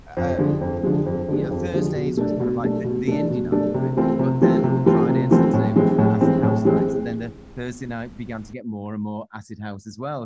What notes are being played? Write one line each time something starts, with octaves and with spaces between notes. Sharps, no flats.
F2
D3 F3 G#3
F2
D3 F3 G#3
F2
D3 F3 G#3
F2
D3 F3 G#3
B2
A3 D4
B2
A3 D4
B2
A3 D4
B2
A3 D4
C3
E3 A3 C4 F4
C3
E3 A3 C4 F4
C3
E3 A3 C4 F4
C3
E3 A3 C4 F4
A2
E3 G#3 C4
A2
E3 G#3 C4
A2
E3 G#3 C4